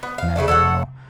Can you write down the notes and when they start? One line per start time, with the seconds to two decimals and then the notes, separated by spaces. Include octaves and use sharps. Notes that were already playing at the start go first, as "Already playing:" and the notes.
0.03 B3
0.18 F5
0.36 C#3 E3 A3 D4
0.48 A4 C#5 F5 F#5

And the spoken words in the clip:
ne znam, ono,